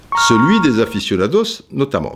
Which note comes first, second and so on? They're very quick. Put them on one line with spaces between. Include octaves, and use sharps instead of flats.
C#6 A#5 F6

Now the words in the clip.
celui des aficionados notamment.